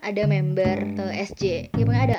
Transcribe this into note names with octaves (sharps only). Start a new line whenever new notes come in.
D3
G2 G#3
E1
A1 B2